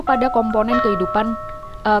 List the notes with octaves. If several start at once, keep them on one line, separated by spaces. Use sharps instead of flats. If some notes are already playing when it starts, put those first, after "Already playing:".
F#5 E6
D#5 C#6 E6 A#6